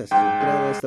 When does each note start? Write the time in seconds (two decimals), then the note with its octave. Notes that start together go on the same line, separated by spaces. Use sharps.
0.11 G#2 G5
0.40 G#3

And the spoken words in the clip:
hace su entrada, está